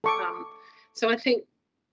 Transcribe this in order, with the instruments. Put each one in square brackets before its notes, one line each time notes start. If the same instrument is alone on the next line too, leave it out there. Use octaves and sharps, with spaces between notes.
[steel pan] A4 C#6 D6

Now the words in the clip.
Um, so I think